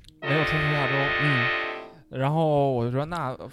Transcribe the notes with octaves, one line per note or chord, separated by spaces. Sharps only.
A2 C3 D4 F4 A4 D#5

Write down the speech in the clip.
没有冲出亚洲。嗯。然后我就说那